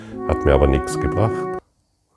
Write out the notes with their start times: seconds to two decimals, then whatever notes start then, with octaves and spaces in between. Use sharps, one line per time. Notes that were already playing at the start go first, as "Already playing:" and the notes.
Already playing: A2
0.11 C4 F#4
0.31 D#4
0.51 F#3
0.70 C3
0.90 D#3
1.09 C3
1.30 F#3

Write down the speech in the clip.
hat mir aber nichts gebracht.